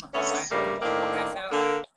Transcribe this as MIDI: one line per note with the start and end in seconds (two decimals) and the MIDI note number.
0.13 0.38 50
0.13 0.38 57
0.13 0.38 59
0.13 0.38 61
0.51 0.76 43
0.51 0.76 49
0.51 0.76 55
0.51 0.76 57
0.51 0.76 58
0.82 1.30 45
0.82 1.30 51
0.82 1.30 58
0.82 1.30 60
0.82 1.30 62
1.51 1.78 50
1.51 1.78 58